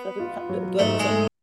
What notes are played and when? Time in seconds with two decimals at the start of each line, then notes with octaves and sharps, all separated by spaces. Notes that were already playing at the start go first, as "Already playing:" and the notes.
Already playing: B3
0.20 F4
0.49 F#3
0.79 G#2 A3
0.99 G#3
1.09 A3